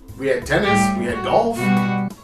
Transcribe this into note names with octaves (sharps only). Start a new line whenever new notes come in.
A2 G3 G4
F#4
B2 G3 F#4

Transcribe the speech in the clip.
We had tennis, we had golf,